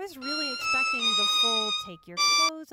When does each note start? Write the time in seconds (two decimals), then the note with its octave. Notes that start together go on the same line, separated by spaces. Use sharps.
0.24 F6
0.63 E6
1.02 D#6
2.18 D6